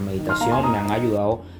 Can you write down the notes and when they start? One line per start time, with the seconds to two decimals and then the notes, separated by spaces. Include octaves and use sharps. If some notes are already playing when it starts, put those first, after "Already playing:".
0.19 D#3
0.29 C6 F6
0.40 A#3 F5 A#5
0.52 G#5 C6
0.63 D#4 A#5 D#6
0.85 D#4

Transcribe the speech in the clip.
meditación, me han ayudado